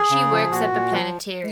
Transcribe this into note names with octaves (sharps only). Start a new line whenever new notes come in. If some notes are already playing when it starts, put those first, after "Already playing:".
Already playing: G#4
C#3
F3
A#2 F#4
A#2
F3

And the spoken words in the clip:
She works at the planetarium.